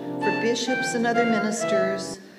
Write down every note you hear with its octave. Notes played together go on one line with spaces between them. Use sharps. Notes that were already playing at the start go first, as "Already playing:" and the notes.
Already playing: C3 F3 A#3 D4
A5
D#2 C#3 F3 G5
F5
F#2 C#3 E3 E5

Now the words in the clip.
for bishops and other ministers,